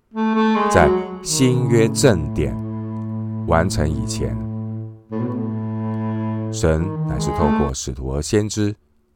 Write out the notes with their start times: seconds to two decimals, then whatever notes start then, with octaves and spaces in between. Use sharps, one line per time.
0.14 A3
0.35 A3
0.55 G#3
0.76 F#3
1.24 D#3
1.52 C#3
1.80 A2
5.11 A2
5.20 B2
5.29 A2
6.77 D#3
6.97 D#3
7.18 G#3
7.40 A3